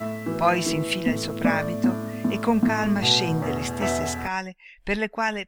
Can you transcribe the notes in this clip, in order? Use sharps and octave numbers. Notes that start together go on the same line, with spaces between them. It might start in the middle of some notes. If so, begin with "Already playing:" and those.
Already playing: A2 E5
E3
E3
A2
A2 D5
A2
A2
A2
B2
E2
E2 E5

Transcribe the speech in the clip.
Poi si infila il soprabito e con calma scende le stesse scale per le quali